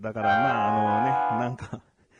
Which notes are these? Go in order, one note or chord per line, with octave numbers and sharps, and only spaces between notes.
G#3 C#4 F4 F5 G5
F#5 G#5
B3 D4 F4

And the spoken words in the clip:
だからまああのね、なんか